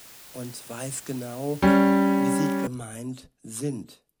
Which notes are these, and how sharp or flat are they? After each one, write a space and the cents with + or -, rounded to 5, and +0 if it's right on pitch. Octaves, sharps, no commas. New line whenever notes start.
G3 +0 C#4 +0